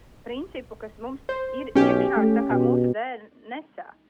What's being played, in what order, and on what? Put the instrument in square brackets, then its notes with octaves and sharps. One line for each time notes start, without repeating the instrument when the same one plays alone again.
[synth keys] C5
[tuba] B1 [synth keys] C#4 G4
[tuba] A3
B2